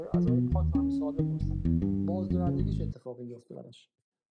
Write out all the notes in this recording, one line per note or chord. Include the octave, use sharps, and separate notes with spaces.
F3
B2
D#2
C#4
D#3
F#1
E2
G2
F2
C#3
G#1